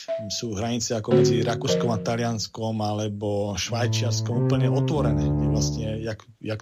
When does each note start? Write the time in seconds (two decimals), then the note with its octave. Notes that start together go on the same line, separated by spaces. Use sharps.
0.08 E5
1.11 D3 A3 C4 F#4 C5
1.68 F3 A#4 C5 D#5
3.67 A2
4.33 C3
4.97 D2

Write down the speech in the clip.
sú hranice ako medzi Rakúskom a Talianskom alebo Švajčiarskom úplne otvorené, kde vlastne, jak, jak